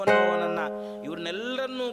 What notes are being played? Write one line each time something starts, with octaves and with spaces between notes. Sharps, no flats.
G#3 C5 D#5 F#5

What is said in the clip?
ಅನ್ನುವನನ್ನು ಇವ್ರನ್ನೆಲ್ಲರನ್ನೂ